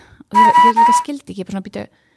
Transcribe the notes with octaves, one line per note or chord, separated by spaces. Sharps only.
B5
A#5
B5
A#5
B5